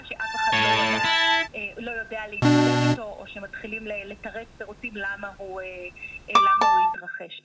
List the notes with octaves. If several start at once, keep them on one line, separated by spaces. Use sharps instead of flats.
A5
A2 C#5
E4
B2 D4
D6
A5